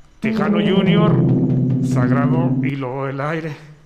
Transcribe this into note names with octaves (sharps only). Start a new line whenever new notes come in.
A3
G3
G#3
F#3
F3
E3
D3
C3
B2
C3
B2
C3
B2
C3
D3
C3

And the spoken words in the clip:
Tejano Junior, Sagrado y Lobo del Aire.